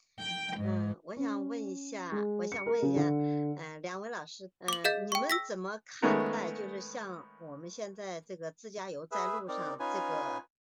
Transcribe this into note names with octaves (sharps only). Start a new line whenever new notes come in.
G5
G#2
C#4
G#3
C#7
A#4
C#3
D3
D6 F#7
G#4 D#5 F5 G6 A6 B6
G5 C#6
E6 A#6 B6
D#3 G#3 A3 B3 C#4 A#4
G#4 B4 E5
C4 D#4 A#4 D5
C#4 D#4 F4 B4 G#5